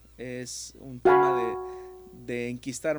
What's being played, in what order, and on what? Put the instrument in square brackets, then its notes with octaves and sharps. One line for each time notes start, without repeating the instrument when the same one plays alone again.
[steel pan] F#4 F5 G#5 B5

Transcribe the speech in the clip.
Es un tema de, de enquistar